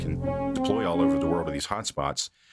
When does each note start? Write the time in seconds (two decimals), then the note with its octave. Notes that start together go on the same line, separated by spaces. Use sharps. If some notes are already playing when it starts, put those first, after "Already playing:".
Already playing: F1 F2 C3
0.21 C#4
0.57 C4
0.94 C#4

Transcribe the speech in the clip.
can deploy all over the world to these hotspots,